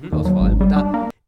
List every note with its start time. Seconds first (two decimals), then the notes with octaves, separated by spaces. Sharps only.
0.12 D#2
0.25 F#3
0.41 G#1
0.61 G3
0.76 D4
0.94 A#3